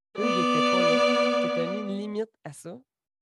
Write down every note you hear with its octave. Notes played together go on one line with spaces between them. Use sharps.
B3 D5